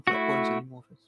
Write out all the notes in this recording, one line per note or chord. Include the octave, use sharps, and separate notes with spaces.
A3 E4 F#4